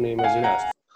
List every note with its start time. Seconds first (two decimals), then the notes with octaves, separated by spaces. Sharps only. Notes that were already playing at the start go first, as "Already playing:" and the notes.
0.19 F#5
0.24 F5 G#5
0.44 F#5 A#5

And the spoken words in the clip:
nem imaginaste.